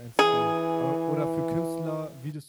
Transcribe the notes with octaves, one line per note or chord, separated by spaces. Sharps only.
E3 G#4